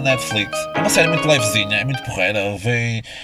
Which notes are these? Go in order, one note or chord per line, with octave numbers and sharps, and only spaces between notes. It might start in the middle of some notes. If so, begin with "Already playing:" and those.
Already playing: D#2 D#3 A#3
C#5
G5
D#5
G#2 D#3 G#3 C#4 E4
B4
D#5
C#5
D#5
G5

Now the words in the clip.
Netflix. É uma série muito levezinha, é muito porreira, vem,